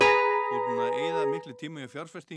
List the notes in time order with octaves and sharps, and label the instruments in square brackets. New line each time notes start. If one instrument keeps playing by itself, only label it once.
[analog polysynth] G#4 A#5 [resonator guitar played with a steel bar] B4